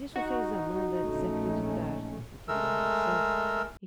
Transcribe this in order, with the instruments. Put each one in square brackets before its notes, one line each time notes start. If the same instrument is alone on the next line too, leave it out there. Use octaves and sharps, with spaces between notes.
[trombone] D#4 [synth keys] F#4
[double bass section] A#1 A3 C#4
[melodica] G#3 A3 A#4 E6